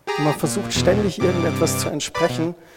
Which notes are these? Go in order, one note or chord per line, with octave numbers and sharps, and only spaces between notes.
G4 G#4 A#5
A#2
A#1 E2 B2
G2 C3 D6
B4 D5 B5
B2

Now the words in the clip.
Und man versucht ständig irgendetwas zu entsprechen,